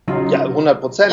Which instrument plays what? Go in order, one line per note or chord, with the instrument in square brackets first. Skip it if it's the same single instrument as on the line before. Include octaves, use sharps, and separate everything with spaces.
[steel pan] C#3 F#3 D#4 F4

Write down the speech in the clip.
Ja, 100 Prozent.